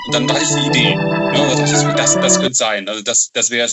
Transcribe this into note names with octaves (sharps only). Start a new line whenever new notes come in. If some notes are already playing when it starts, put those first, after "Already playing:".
Already playing: B5
D3
E4 A5
D3
E3
G3
E4
D3
D3 A5
G5
E4 F#5
E5
E4 D5
F#3